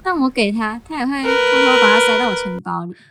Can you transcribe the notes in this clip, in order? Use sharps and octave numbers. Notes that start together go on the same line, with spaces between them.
A#4 B4